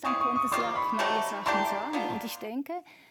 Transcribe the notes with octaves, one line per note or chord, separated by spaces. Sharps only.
C#3 E3 G#3 C4 C#6 D#6
C#6 D#6
C#6 D#6
D#3 G3 C4 F4 C6 D6
B5 C#6
C3 D#3 F#3 A3
E3 A3 D4 G4 A#5 C6
B3 D4 F4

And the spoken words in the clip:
dann konnte sie auch neue neue Sachen sagen. Und ich denke,